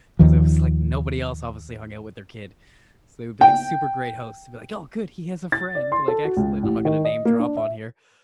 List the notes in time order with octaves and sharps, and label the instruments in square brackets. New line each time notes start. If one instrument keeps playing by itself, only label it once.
[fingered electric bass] D#2 D#3 F3
[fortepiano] G5
[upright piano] A6
D5
C6
A4
F#4
C#2
A1
D#3
D#5
A#3
D4
E5